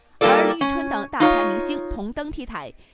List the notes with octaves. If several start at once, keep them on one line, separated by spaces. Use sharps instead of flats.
G3 A#3 D#4 F4 A4 D5
C#4
D#4 F4 C#5